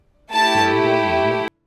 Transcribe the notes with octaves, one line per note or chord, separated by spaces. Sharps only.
A3 E4 G4 A5